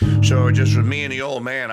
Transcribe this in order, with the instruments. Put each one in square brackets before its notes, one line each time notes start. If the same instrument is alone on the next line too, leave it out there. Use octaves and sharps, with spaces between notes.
[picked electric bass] G#2 D3